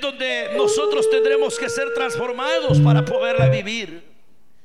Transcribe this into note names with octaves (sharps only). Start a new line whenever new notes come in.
D#5
D5
G#4
A4
G#4
A4
A#4
B4
C5
B4
C5
D3 B4
C5
C3